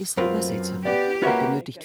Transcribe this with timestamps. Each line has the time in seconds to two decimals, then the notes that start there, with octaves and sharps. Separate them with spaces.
0.17 F#2 C4 F4 A#4 B4
0.85 B3 G4 D5
1.22 A#3 F4 F#4 B4 C#5 E5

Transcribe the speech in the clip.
ist Übersetzerin und benötigt